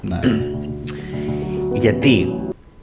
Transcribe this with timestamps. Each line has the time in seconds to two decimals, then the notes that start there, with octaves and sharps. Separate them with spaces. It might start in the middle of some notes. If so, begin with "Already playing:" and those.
0.25 D2
0.40 D2
0.54 D2
0.68 D2
0.83 D2
0.98 F#3
1.13 D2
1.28 D2
1.42 F#3
1.57 F#3
1.71 B3
1.86 A1
2.02 A1
2.15 F#3
2.30 A2